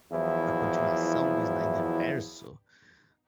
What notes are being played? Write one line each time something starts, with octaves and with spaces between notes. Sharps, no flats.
E2 F3 F#3 E4